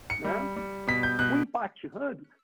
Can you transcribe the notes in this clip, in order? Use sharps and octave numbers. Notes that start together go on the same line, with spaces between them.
C#7
G3
G3
B2 B6
G6
B2 F#6